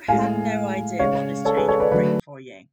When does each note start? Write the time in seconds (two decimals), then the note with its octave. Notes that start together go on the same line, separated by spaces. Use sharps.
0.08 A2 G#3 F5 G#5
0.99 C#3 G#3 C#5 F5
1.45 A4 C#5
1.57 G#4 B4
1.68 A4 C#5
1.80 B4 D5
1.91 D3 F#3 A3 B4 D5